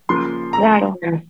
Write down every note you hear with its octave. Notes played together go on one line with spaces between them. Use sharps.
C#3 F3 A#3 C6
A#5